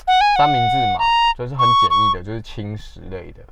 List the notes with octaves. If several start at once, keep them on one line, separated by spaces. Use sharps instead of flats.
F#5
G#5
F#5
A#5
C#6
C#6